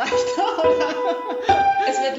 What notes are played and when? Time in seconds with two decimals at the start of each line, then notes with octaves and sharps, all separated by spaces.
0.12 B4
0.64 B4
1.49 G5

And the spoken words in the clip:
leichter? Oder? Es wird